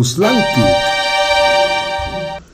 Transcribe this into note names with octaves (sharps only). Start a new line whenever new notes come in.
D5 G5 A#5